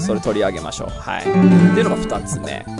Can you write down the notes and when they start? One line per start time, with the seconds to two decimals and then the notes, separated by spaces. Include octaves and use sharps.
1.25 G4
1.34 F#3
1.42 D4
1.51 F3
1.59 A3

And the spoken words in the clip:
それ取り上げましょう。はい。っていうのが2つ目。